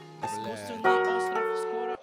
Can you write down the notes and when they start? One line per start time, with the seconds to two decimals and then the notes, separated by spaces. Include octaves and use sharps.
0.23 A5
0.84 F#3 A#4 F#5 D#6
1.35 A4